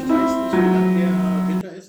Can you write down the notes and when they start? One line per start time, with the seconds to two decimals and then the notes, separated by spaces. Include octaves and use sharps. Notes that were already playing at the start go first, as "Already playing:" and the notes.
Already playing: C4
0.09 E4
0.53 F#3